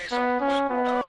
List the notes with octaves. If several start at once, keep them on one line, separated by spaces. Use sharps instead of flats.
B3
C#4
B3